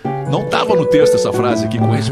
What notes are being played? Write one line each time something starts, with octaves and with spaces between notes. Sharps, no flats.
C#3 G4
E3
A4
G3
A4
F#3 B4
F#3
A4
F#3
A2 F#4
E4
A2
A2 G4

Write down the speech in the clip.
Não tava no texto essa frase aqui. Conhece...